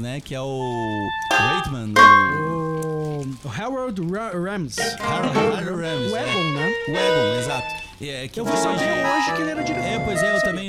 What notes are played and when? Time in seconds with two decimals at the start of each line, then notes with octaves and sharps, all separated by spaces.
0.59 A5
1.31 G4 G#4
1.96 C5 C#6
4.78 A#4 F5 G5
5.00 G#3 A#3
5.24 C4
5.35 D#3 G#3 A#3 A4 C#6
5.83 B4
6.25 C#5
6.56 A#4
6.93 D#4 B4
7.48 A5
8.45 A3 C#4 E4 A#4
8.77 A#2 D#5 G5
9.04 G#5 A#5 B5 D#6 E6
9.27 E3 D5
9.56 D2 B2 F5
10.15 D#5 E5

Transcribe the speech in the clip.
né? Que é o Reitman, o... O Harold Ra Rams. Har- O Harold Ramis, O é. Egon, né? O Egon, exato. É, que Eu fui dirige- saber hoje que ele era diretor. É, pois é, eu sabia. também